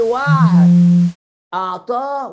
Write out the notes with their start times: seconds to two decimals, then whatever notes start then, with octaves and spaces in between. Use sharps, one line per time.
0.26 D#3
0.38 E3
0.49 F3